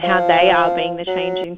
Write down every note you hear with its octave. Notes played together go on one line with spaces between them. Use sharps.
F3
F#3